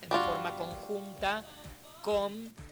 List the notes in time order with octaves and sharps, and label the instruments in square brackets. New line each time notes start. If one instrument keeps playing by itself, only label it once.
[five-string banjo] G3 D4 F4 F#4